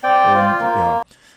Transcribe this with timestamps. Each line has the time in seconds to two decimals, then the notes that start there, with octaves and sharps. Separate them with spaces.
0.04 C4 D5 G5
0.34 F4
0.60 A#3